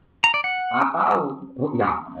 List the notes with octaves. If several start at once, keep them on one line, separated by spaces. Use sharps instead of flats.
A#5
D5
F#5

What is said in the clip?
Atau rukyah.